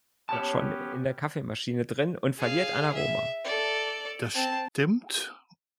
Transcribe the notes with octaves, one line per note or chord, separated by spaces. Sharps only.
B3 C#4 G4 C#5 A5
G#4 F5
E5
A4 D5
C4 A5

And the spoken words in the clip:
ja. schon in der Kaffeemaschine drin und verliert an Aroma. Das stimmt